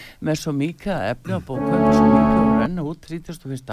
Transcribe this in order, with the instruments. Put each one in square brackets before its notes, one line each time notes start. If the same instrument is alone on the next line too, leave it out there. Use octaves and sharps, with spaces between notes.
[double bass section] D2 A3 C#4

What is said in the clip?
með svo mikið að efni og búið að kaupa svo mikið og renna út 31.